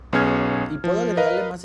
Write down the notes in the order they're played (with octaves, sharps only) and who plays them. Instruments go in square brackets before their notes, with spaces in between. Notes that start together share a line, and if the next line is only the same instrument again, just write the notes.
[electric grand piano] B1 B3 C#4 G#4 F6 G#6
F3
A#4 B4 D#5 F5